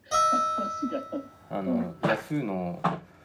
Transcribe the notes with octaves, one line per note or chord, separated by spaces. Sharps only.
D#5 E5